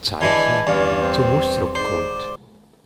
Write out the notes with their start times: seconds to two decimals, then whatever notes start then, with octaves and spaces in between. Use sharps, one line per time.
0.21 E3 G#3 D4 E4 G#5 A5
0.67 E2 G2 C#4 D4 F5
1.01 C4 C5
1.75 G#2 C5 D5